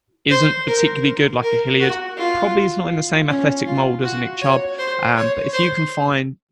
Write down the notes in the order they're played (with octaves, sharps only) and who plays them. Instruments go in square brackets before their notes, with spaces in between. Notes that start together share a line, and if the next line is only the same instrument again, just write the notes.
[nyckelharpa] C5
A#4
A#4
F#4
F4
C#4
F4
F#4
C#5
C5
C#5
C5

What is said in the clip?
isn't particularly good, like a Hilliard. Probably is not in the same athletic mold as a Nick Chubb. Um, but if you can find